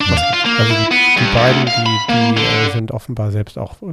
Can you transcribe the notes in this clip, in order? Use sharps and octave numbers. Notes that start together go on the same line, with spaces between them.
D4
F5
F4
A#3
E4
B3
G2
D2
F5
B5
A#3
D3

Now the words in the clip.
Ja. Also die die beiden, die, die äh, sind offenbar selbst auch